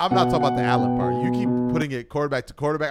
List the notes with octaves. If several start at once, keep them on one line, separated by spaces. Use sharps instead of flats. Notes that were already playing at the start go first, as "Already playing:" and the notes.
B2 F#5
B2
F#5
B2
G5
B3
B2 G#5
B3
B2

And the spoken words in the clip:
I'm not talking about the Allen part. You keep putting it quarterback to quarterback.